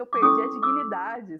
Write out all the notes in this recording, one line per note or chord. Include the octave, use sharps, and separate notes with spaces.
D6
C#4 E4 A4 C#5 C#6 D#6
D6 E6